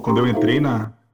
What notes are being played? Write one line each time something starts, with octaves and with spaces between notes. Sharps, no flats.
C#4 G4 G5 A#5 C6 C#6
D#4 F4 A4 C5 E5 F5